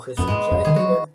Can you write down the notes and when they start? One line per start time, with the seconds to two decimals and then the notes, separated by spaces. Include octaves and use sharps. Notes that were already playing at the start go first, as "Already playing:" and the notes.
0.17 F#2 B3
0.27 G#2 G#3
0.52 F#2
0.65 D#3 G#4
0.76 F#3 F#4